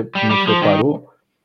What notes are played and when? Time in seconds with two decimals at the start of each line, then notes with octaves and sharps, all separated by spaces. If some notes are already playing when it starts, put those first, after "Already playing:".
0.15 G3
0.30 G3
0.47 F3
0.62 D#3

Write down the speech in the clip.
nos separou,